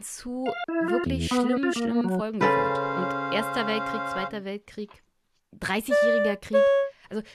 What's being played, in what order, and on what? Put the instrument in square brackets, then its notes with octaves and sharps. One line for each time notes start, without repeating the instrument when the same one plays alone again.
[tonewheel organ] F5
E4
F4
E2
B3
F4
A#3
F#3
[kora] C#3 A4 B4 [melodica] C#4 C5 F5
[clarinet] D5
C#5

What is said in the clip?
zu wirklich schlimmen, schlimmen Folgen geführt. Und Erster Weltkrieg, Zweiter Weltkrieg, 30-jähriger Krieg, also